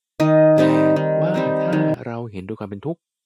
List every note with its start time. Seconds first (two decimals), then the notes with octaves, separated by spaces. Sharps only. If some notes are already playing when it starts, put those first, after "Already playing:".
0.20 D#3 D#5
0.58 G3 C4 D#4
0.96 D#3
1.34 G3 C4 D#4
1.73 D#3